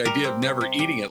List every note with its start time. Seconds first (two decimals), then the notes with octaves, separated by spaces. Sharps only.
0.05 G3 A#4
0.24 C4
0.42 C3
0.61 C3
0.79 G3